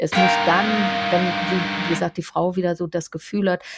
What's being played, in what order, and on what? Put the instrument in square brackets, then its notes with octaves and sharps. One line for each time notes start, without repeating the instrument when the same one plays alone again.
[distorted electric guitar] G2 D#3 [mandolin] A#4 F5 G5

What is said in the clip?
Es muss dann, wenn, wie gesagt, die Frau wieder so das Gefühl hat,